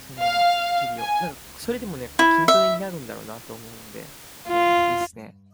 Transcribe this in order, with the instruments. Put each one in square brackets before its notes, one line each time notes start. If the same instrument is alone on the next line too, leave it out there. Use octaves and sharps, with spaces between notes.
[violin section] F5
G#5
[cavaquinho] E4
E5
[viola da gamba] F4